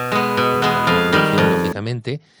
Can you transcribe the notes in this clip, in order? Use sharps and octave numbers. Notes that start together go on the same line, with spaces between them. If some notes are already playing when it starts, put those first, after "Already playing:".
Already playing: B2
G#3 B3
B2
G#3 B3
F2 F5
D#3 G3
F2